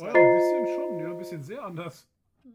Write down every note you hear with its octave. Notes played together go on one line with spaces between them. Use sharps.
F4 C5 D#5 A#5 A6 C7